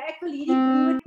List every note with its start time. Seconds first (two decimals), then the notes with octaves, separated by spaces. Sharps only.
0.48 C4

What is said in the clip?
ek wil hierdie brood